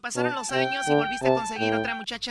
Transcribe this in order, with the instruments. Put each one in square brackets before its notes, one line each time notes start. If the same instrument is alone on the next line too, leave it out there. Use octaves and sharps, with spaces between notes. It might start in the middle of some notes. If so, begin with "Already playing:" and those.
[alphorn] B2 [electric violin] A5
[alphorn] C3 [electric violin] G5
[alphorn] D3
[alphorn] C3 [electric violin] A5
[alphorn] A2 [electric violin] G5